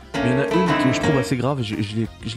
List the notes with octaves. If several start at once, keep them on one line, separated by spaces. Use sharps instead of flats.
A3 A#3 C#4
A3 E4
E2 G2 D3 C4 D#4 E4
A#3 C#4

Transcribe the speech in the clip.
Mais il y en a une qui je trouve assez grave, je, je l'ai- je